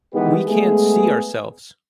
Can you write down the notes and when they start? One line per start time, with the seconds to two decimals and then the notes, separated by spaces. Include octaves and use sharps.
0.14 D#3 E3 G#3 B3 G4 B4
0.47 G#3 A3 B3 G#4